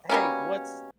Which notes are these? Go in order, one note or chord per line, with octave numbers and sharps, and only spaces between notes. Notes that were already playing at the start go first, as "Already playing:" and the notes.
B2 G3 A#3 C#4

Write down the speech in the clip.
hey, what's?